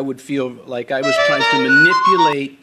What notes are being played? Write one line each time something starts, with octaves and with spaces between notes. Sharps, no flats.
E5
D5
A#4
F#6
C6
C#6
A#5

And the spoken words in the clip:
would feel like I was trying to manipulate